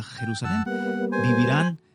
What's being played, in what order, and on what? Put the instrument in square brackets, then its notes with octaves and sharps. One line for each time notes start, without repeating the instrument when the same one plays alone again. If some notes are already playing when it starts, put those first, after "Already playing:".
[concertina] G5
[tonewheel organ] F#2 [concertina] F#5 A5 E6
[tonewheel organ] G3 A#3 B3 [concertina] F#5
[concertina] C5 G#5